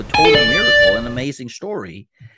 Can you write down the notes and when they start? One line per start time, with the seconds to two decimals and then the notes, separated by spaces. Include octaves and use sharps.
0.15 G#5
0.25 A4
0.35 D5